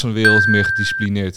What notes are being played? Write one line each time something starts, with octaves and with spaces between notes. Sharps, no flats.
G6